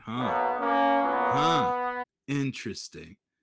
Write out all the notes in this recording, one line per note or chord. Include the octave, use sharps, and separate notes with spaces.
B1 B2 F#3 A#3 B3
A#3 C#4
B1 A#2 F#3 B3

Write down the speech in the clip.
huh? Huh. Interesting.